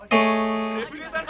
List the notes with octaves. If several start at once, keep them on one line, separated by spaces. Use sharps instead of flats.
A3 G#4 C#5 D#5